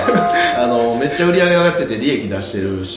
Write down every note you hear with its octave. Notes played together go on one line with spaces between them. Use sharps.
F4 G#4 D#6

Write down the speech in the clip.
あのめっちゃ売り上げ上がってて利益出してる